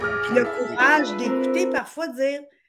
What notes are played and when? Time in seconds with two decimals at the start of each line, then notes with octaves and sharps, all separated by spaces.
0.01 A#1 G#4 D6 F6
0.44 E4 A4 E5
0.80 D4 E4 F4 B4
1.23 C4 A#4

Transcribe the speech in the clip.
puis le courage d'écouter, parfois dire